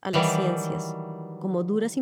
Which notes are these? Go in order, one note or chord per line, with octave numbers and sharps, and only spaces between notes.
D#3 E3 F#3 G3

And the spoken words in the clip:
a las ciencias como duras y